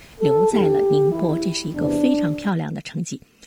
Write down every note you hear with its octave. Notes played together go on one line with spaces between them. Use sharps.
A4
E2 D3 G4
E2 E3 E4
E2 C3 E3 D4